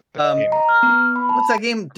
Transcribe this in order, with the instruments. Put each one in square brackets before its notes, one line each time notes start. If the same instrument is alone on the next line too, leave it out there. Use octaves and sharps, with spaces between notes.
[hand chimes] D#5
A#5
F6
B3
B5
A5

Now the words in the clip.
Um, what's that game?